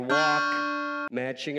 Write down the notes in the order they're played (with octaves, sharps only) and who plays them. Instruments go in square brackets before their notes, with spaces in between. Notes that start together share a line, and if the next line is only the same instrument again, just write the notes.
[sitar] D4 [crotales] C#6 F6 G6